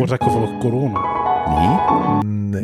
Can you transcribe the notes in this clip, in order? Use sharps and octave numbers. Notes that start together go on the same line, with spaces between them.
B2 G#3 D4 G#5
C#6
G#5 B5
G#5 B5
F#5 A5
G#5
F#5
G#5
F#5 A5
G#5 B5
D3 F#3 B3 D4 A5 C#6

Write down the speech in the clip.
oorzaak-gevolg corona. Nee, Nee.